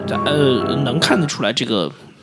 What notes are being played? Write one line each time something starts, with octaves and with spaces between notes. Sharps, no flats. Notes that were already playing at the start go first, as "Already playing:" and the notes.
Already playing: G1 F2 C3 E3 G#3
C#6
E2 E3 G#3 E6
F6